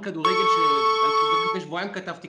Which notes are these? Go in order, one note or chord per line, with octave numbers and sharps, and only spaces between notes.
A4 C#6